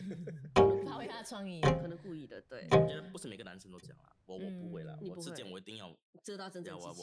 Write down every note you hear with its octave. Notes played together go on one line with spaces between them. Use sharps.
G#2 G3 A#3 C#4
C#2 C#3 F3 C4
D#2 C#3 F3 G#3